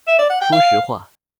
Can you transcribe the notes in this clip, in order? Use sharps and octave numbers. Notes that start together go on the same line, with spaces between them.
E5
D5
F#5
G5
F5